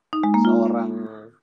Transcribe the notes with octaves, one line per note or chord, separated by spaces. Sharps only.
D#4
G#3
A#3
F4